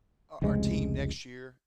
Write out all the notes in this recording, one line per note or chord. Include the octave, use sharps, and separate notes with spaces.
F1 C#2 C3 G#3